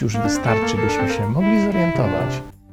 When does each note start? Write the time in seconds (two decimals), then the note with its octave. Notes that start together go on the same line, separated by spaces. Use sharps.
0.14 A#3
0.25 D4
0.35 C4
0.46 A3 A4
0.62 A#3
0.77 A#3 A4
0.88 D4
0.99 C4
1.09 A#3
1.41 E4
1.73 E4
1.95 C3
2.05 A#2 D4
2.20 C3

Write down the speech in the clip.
już wystarczy, byśmy się mogli zorientować,